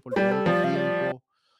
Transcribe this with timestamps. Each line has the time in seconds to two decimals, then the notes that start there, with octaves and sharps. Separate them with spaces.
0.11 C5
0.16 G3 D5
0.32 A4
0.46 F3 D5
0.64 F5
0.76 D5